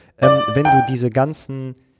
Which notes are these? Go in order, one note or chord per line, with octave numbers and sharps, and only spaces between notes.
D5
G5